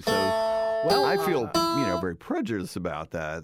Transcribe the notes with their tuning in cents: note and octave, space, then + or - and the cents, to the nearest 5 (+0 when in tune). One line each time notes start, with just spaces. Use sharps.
A3 +15
G4 +30
E4 +20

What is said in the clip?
So well, I feel uh, you know very prejudiced about that.